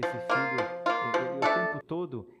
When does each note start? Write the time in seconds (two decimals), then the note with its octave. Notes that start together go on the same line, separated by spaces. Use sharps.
0.03 F3
0.29 A#3 F4
0.58 F3
0.86 A#3 F4
1.14 F3
1.42 A3 D4 A4